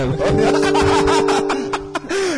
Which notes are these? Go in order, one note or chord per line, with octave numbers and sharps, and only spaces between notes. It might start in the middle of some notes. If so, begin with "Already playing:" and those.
D3 G4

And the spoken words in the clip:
agora.